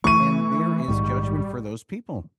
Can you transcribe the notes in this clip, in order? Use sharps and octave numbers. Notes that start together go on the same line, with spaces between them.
E3 A3 C#6 D#7
A#1 G#2 D#3 G3